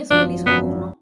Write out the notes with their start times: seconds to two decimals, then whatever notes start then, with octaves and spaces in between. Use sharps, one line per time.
0.10 G#1 F#2 F3 D4
0.46 G#1 F#2 F3 B3